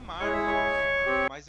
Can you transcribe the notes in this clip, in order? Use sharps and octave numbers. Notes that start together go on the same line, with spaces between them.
G#3 E4 G#4 C#5
E5
C#5
C4 G4